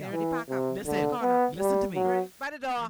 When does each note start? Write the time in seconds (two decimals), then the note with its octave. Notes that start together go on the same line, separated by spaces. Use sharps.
0.12 E3
0.48 C3
0.86 D3
1.22 B3
1.58 G3
1.95 F#3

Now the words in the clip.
They already pack up. Listen, In the corner. listen to me. Ready by the door.